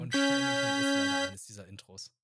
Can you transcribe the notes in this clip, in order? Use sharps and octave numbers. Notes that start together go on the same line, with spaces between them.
C#4 G6 B6